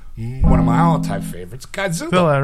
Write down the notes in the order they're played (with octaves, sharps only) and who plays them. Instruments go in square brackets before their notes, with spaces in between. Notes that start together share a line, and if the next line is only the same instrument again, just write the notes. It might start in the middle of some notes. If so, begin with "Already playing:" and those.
[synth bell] E3 G#3 C4